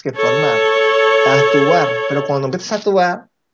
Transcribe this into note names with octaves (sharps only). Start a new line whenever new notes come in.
A4 C#5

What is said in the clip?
que formar, actuar, pero cuando empiezas a actuar,